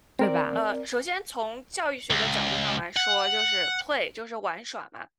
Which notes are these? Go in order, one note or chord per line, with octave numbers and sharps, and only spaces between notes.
C4 A#4 D5
C#2
F#5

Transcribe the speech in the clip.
对吧？呃，首先从教育学的角度上来说，就是 play 就是玩耍嘛。